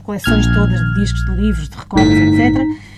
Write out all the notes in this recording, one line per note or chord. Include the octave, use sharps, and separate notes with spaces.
A#1 F6 G#6
G1 A2 D#4 B6